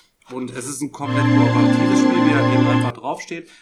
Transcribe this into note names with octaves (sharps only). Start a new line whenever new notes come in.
A#2 C4 D4 A5 C6 G#6